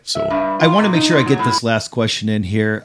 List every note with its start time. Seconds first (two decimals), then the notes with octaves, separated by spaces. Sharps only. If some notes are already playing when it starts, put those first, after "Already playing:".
0.15 E5
0.30 G2
0.59 F4
0.78 A#2
0.94 D#4
1.13 A#2
1.26 F#3
1.39 A2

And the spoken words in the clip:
So I want to make sure I get this last question in here.